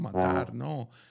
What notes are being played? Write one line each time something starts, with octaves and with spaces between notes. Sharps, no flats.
F#2